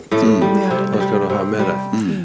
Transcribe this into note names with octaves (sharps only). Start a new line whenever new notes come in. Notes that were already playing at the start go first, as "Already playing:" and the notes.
A2 A3
G3
C3
G3
C3
G3